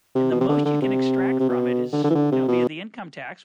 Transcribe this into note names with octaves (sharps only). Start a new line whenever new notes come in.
C3
B2
C3
D3
D3
C3
C3
B2
D3
D3
E3
D3
C3
B2